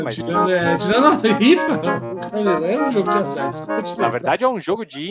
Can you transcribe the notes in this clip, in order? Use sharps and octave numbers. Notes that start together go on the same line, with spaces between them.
A#2
F3 G#3 D#4 G#4
F3
C#4 A#4
G#3
D#4 G#4
A#2
A#3 C#4
A#3
D#4 C#5
D#3
G#3 C#4 F4 C#5
A#2
F3 A#3
A#3
F4 A#4 D#5
A#3
C#4 A#4 D#5
D#3
G#3 F4 G#4
C#3
A#3 C#4 F4
D#3
G#3 D#4 C#5
F3
A#3 F4 C#5